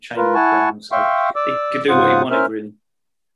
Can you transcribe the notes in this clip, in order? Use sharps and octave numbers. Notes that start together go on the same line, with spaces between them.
F4 A#4 B4
E4 F#5 G#5 A5 C#6
E5 F5 G5 C6 C#6
D5 D6 E6
G#2 C#3 F4 C5 F#5 D#6
C#4 A#4 C5 E5 F6